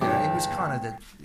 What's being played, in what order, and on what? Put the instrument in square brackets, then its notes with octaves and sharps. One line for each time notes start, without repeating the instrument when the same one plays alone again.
[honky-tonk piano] G1 [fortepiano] G#2 F#3 D6 [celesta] G5